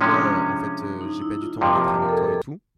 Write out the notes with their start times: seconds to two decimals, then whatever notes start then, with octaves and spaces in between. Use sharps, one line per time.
0.01 C3 F3 G#3 C#4 D4
1.01 D#4
1.21 E4
1.42 F4
1.61 F2 C3 F3 A#3 G4
2.02 A#4
2.09 A4
2.17 G#4
2.24 A4